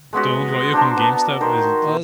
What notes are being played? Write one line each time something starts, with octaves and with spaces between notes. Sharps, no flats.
G#3 B3 C#4 F#4
D4 C5 A5 A#5
B3
D#3 A#4 C5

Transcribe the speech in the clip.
todo un rollo con GameStop. pues, Oh,